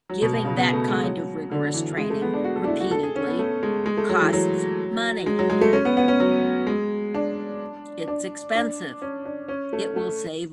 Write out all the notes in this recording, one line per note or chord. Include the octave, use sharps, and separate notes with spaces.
F#3
B2
B2
C#3
B3
A3
G#3
F#3
D3
E3
G#3
A3
B3
D4
F#4
A4
D4
E4
F#4
A4
G#4
C#4
B3
A3
G#3
G#3
A3
F#3
E3
F#3
G#3
F#3
G#3
A3
C#4
B3
B3
C#4
F#3
G#3
D4
D4
D4
C#4
D4
C#4
A3
A3